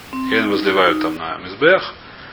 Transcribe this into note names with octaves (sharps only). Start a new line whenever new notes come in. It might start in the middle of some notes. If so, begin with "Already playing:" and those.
C4
D#4
F#4
D#4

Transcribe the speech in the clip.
Яин возливают там на Мизбех.